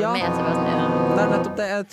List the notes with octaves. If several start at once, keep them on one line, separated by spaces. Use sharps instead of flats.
F2 B2 E3 F3 B3 D#4